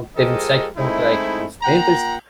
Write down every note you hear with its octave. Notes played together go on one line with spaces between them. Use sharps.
F3 G#3 G4 A4 A#4 D#5
G#3 A3 C4 D#4 E4
A#2 F#5 G5 A#5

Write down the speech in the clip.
teve um sec contra a equipe dos Panthers.